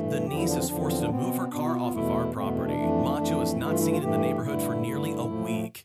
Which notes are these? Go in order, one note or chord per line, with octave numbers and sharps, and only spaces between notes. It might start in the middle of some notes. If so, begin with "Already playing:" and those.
Already playing: G2 E3 A3
E2 D3 F3 G4
E4
D4
C4
E2 D3 F3 D4
C4
C4
D4
B2 B3 C4
B2 B3 D4
E4
F4
F4
E2 B2 A3 E4
E2 B2 A3 C4
B3
C4
D4
F2 E3 A3
F2 E3 A3
G2 E3 A3 E4
F4
E4
F4
G2 E3 A3 G4
G2 D3 A3 E4
G2 D3 A3
A2 F3 A3